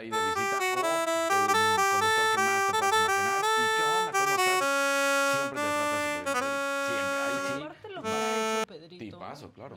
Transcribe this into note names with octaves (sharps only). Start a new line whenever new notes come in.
A4
G4
F#4
F#4
E4
E4
G4
G4
A4
G4
A4
G4
A4
G4
A4
G4
A4
G4
G4
F#4
C#4
D4
C#4
B3
C#4
A3